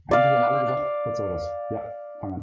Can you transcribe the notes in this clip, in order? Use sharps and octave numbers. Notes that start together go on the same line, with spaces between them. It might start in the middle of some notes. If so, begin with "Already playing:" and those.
D5 F5